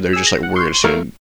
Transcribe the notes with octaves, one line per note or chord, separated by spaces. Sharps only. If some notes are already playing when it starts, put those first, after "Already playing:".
G#4 E6
A#6
F#5
C6 C#6
A3 A#3 A#4